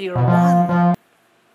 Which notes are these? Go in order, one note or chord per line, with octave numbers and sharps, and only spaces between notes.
B2
F3
F3